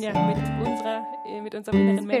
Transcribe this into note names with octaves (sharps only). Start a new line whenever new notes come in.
D3 F3 D4 D5 F#5 A5
D2 D3 G#3 C4
D4 C#5 F#5 A5
G3 D4